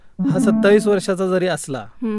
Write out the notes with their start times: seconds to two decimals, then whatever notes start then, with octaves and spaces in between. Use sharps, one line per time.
0.19 F#3
0.25 C#4
0.30 D#3
0.36 C4
0.42 A3